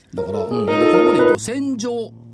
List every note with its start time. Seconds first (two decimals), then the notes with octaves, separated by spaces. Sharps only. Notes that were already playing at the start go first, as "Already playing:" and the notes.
0.18 A#4
0.34 A4
0.51 G#4
0.68 D#4 F4 A#4
0.81 A4
0.94 A#4
1.07 A#4
1.19 B4